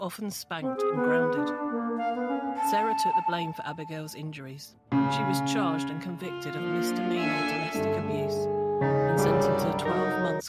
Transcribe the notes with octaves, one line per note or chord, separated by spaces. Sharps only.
C4
G#4
B3
D4
A#3
F5
B3
C#4
A5
C#3
F4
F3 A#3 D4
A#3 D4 A4 E5 G#5
G2 D3 A3
G#4
E1 C#3 D#4 A6 B6
G1 C2 F#3 G3 D6
B1 F#3 D#4 A#4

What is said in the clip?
often spanked and grounded. Sarah took the blame for Abigail's injuries. She was charged and convicted of misdemeanor domestic abuse and sentenced to 12 months